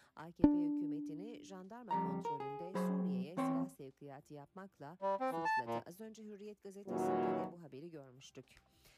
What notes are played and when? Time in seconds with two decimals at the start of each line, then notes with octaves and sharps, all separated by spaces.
0.44 D4
1.91 F2 G3 A#5
2.25 A#4
2.40 G#4
2.75 F#3 G#4 C5 B5
3.37 E2 C4 C#5 G5 C6
5.02 G3
5.20 C4
5.32 E3
5.45 A5
5.66 A#2
6.87 D#2 A#2 C#3 E3 F#3